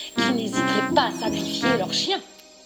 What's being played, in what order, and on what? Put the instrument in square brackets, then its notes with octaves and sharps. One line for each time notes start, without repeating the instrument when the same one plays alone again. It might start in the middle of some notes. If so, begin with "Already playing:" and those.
[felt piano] A#2 G3 C4 E4 [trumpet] A#3
[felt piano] C3 G3 C#4 E4 [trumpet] C4
[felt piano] F3 C4 E4
E3 G#3 C#4 E4
[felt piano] C3 E3 G#3 [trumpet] A#3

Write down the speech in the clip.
qui n'hésiteraient pas à sacrifier leur chien.